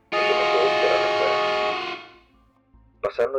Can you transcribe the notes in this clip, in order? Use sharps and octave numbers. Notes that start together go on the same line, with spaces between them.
F4 F#4 G#4 D#5